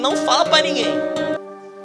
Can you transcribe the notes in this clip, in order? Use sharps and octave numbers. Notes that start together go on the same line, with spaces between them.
D#4
F#3
D#4
D#4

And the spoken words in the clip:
Não fala para ninguém.